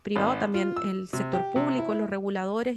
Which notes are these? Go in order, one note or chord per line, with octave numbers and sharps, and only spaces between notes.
G#1
F4
E6
C3
G4
C3
E4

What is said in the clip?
privado, también el sector público, los reguladores